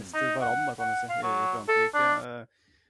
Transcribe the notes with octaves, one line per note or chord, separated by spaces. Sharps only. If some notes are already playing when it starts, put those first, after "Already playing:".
D#4
F#5
F#5
F5
F#3
A4
D4